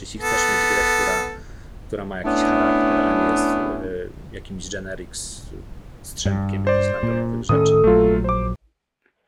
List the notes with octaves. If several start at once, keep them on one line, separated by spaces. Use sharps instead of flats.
B3 A4
A3 B3 C#4 D4 E4
G2
C5 D5
A#2
A2 D#3 C#4 A4 D#6
A#1 F#3 A3 F4
C5 D6